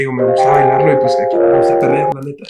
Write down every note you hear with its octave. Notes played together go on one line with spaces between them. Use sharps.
G4 C5 D#5
F5
G4 G5
G#4 G#5
G4 C5
F5
F4 A#4 C#5 D#5
F5
G4 G5
G4 G#4 C5 G#5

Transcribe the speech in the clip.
digo, me gusta bailarlo y pues que a quien no le gusta perrear, la neta.